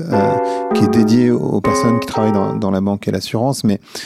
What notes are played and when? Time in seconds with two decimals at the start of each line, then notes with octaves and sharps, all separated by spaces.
0.12 C#4 F#4 G4 B4 F5 A5
0.70 A3 F#4 G#4 G5
0.96 D#4
1.64 C4 G#4 C#5 C6 A#6 C#7
2.14 G4 A4 G5 A#5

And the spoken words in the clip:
euh, qui est dédié aux personnes qui travaillent dans, dans la banque et l'assurance, mais